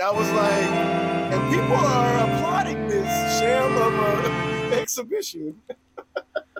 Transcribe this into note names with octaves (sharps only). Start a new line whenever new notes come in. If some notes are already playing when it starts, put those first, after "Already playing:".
F2 E3 G3 A5
A5
F5
D2 C3 G3 C5
D5
F5
E2 D3 A3
F5
D2 C3 F3 A3 G4
A4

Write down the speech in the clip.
I was like, and people are applauding this sham of a exhibition.